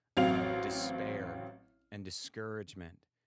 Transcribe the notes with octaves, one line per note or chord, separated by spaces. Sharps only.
A1 F#3 C4 F5 F7